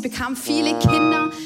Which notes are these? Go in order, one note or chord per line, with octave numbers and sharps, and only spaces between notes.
A#2
D#6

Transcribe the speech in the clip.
bekam viele Kinder,